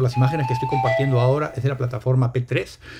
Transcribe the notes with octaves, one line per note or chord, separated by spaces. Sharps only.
G#5
A5
G5
E5